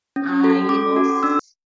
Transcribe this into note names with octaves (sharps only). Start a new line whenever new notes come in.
C#4
F#4 A4
C#4 D6
F#4 A4
D4 E6